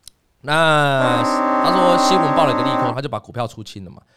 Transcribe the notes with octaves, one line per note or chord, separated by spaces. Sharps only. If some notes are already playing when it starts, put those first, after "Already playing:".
C4 D4 D#4 G4 C#5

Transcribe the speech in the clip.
那他说新闻报了一个利空，他就把股票出清了嘛。